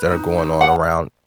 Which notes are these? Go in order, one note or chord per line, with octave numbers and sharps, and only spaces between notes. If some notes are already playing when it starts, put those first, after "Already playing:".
Already playing: B4
D#4
D#4
F#5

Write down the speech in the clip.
that are going on around